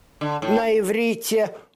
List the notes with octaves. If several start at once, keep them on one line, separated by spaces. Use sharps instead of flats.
D3
A2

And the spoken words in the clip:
На иврите